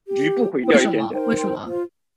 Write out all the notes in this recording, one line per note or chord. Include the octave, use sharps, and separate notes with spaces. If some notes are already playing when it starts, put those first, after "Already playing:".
G4
E4 G5
D#4 A#4 C5 G5
F4 C5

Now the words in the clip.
局部毁掉一点点。为什么？